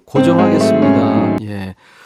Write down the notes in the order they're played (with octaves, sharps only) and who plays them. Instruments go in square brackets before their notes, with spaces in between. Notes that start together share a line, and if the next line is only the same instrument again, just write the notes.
[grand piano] G#2 [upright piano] C4
[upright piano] G#3
[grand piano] D#3 F#3
[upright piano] A3
[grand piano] G#2 [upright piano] C#4
[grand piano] D#3 F#3